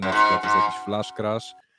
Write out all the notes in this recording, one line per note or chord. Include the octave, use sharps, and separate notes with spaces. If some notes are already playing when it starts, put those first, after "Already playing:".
F#2
G#2
G#2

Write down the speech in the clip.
na przykład jest jakiś flash crash,